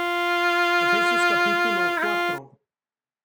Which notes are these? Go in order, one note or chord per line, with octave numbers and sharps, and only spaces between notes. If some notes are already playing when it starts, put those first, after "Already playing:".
Already playing: F4
D#4
F4